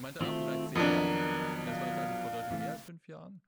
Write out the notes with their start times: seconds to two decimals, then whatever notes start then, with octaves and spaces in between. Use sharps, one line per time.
0.21 D#3 A3 C4 F4 F#4 E5
0.75 F2 F#3 B3 D4 A#4 D#5
1.68 F5
2.51 C3 E3 A3